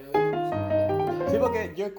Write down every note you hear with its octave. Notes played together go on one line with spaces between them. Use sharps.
D#3 G#4 G#5
F4 F5
G2 D#4 D#5
D#4 D#5
D#3 G4 G5
G5
F4 F5
C5
F2 C#4 C#5
A#4 A#5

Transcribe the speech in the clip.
a ver una persona desnuda. y- Sí, porque yo,